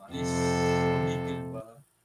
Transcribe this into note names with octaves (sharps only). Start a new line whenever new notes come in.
F2 C3 A4